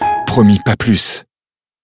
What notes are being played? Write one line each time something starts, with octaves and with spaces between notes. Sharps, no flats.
G#5